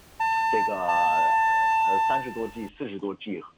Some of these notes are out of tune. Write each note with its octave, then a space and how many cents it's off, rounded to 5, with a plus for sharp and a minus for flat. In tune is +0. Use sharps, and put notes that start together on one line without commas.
A5 +30
A5 +20